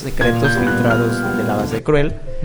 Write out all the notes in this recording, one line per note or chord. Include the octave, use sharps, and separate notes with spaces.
A#2 G#6
G6
G3 B3
F#6
A#2 F6
G3 B3
D3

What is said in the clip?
secretos filtrados de la base de Cruel.